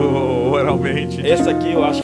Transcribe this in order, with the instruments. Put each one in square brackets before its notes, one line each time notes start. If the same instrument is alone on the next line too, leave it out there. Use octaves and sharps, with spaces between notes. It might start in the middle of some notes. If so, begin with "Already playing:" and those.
Already playing: [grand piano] F2 C3 F3 C#4 D#4 F#4 G#4
G#4
F#4
F2 C3 F#3 A#3 F4
F4
D#4
C#4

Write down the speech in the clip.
oralmente. Essa aqui eu acho